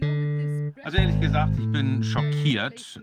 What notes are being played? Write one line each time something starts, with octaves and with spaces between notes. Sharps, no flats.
D3
G#1
A2
D3